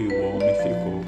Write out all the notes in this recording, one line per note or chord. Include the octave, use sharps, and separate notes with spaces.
B4
D5
F3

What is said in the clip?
e o homem ficou